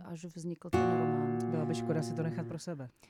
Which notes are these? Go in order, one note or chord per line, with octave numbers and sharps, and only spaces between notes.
A#2 F#4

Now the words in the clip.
až vznikl ten román. Byla by škoda si to nechat pro sebe.